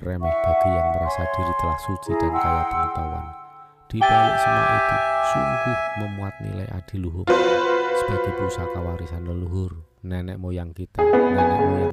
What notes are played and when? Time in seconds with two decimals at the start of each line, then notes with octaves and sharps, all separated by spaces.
0.21 E5 F#5 C#6
1.05 C#5 G#5 C6
2.07 E4 G#4 A#5
2.33 F#5 G5 C6 E6
4.01 G4 E5 G5 G#5 A6
7.27 F4 F#4 B4 C5
10.99 G#4
11.13 B3
11.38 G#5
11.59 C#3